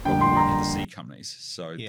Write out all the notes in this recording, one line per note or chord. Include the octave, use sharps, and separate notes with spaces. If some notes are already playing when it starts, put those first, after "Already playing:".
F2 D3 G3 A#3 D4 G5
C6
A#5